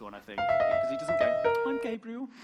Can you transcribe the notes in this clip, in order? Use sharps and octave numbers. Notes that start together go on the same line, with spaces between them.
F5
E5
D#5
E5
E5
D#5
A#4